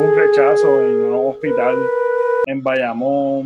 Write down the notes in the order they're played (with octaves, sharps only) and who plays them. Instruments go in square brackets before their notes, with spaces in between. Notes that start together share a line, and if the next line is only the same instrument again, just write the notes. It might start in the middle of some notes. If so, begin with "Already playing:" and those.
Already playing: [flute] G#4 [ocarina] A4
[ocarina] A#4
[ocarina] A#4 [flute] B4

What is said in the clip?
un rechazo en un hospital en Bayamón.